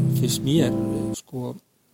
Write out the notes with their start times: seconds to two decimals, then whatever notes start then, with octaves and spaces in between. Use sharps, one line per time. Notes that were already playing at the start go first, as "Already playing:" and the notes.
Already playing: A2 C3 E3 G3 C4 E4
0.57 A2 G3 C4 E4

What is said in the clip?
fyrst mér sko